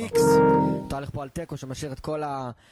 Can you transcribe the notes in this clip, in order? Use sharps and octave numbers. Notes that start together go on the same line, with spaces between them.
F2 C3 D#3 G3 A#4